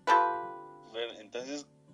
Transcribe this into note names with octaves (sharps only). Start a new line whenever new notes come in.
F4 G4 A4 B4